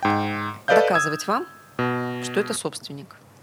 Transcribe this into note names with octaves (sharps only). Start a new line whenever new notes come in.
G#2 G5
A4 B4 D5 D#5 F5 G6
D#6 E6 G#6
B2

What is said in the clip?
доказывать вам, что это собственник.